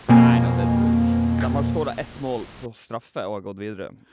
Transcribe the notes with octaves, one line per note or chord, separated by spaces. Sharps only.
F2 B2 A#3 G#5